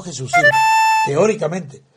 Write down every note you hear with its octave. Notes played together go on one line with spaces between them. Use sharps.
F5
D5
A5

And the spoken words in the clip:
Jesús Silva, teóricamente,